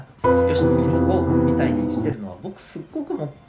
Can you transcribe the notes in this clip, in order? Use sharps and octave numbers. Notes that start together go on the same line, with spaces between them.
F2 B4
C3 E3 B3
F2
C3 E3 B3
B1
A2